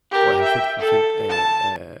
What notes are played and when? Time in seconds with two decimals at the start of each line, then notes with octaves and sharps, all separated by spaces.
0.11 G4 A#4
0.42 E5 G5
0.79 A4
1.29 A5